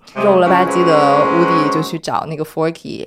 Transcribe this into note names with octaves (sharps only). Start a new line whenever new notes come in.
C3 G#3
C#3 F3 C#4 E4 F4
F#3 G#3 C#4 B4 C5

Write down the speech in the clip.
肉了吧唧的乌迪就去找那个 Forky。